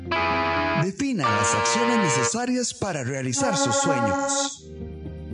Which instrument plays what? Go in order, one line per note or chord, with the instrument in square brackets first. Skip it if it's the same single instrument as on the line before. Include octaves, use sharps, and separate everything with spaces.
[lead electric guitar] E4 G#4
A#4 D5
[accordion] C#4